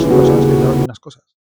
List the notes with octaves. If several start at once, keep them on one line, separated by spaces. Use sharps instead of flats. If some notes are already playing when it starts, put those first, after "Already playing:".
Already playing: D#2 C#3 E3
C#3 F#4